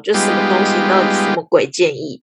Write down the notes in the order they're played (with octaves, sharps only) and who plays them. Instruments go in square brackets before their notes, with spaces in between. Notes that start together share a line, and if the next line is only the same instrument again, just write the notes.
[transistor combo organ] G3 G#3 B3 D#4 F4 G4